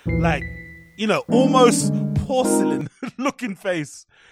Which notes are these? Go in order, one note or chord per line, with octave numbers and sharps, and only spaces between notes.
A#1 D#2 E3 F3 C7
B6
E3 G#3 A#3 C#4 D4
D3 G3 G#3
G#3 C4 D#4 F4 A#4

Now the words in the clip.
like, you know, almost porcelain looking face.